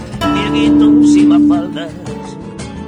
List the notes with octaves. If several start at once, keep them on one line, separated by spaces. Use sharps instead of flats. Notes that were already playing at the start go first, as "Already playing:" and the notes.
D2 E4